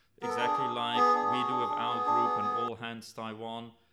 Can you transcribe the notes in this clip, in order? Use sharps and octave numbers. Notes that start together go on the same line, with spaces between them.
B3 A#4
A4
D4 A#4
G#4
D4
D4
B3 G#4
D4
F#4
D4
D4
B3
D4
B3
B3